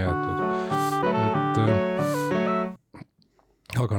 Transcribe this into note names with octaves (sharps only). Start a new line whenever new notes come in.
D3 F#4
F#3 A3
D3 G4
G4
F#3 A3 B4
A4
D3 G4
F#3 A3 C#5
D3 D5
B4
F#3 A3 C#5
E5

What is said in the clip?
jäetud. et aga